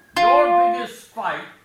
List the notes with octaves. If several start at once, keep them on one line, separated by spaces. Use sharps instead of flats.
F4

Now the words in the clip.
your biggest fight,